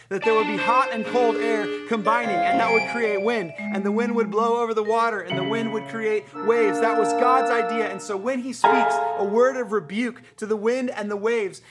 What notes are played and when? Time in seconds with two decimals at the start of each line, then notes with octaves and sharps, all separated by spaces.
0.22 D5 A5
0.40 D4
0.58 C5
1.04 D4 G#4
2.05 C#5 D5
2.23 C#2 C4 F5
2.52 C3 F#3
2.66 G#5 D7
3.03 D5
3.35 E5
3.58 G#3
4.85 A#4
5.30 C#3 E5 B6 C#7 F#7
6.34 A#3 D4 E6
8.64 G#4 A4 E5 F5 G#5 A#5